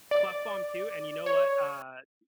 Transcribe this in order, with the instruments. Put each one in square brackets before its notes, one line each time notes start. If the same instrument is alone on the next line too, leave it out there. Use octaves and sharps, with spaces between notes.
[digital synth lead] D5
C#5